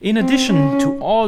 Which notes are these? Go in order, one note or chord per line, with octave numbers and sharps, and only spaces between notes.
C4
C#4